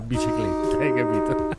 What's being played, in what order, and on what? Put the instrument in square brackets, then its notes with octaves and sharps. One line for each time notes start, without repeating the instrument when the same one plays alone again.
[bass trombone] D#4 [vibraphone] F#4
[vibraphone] G4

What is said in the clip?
bicicletta, hai capito?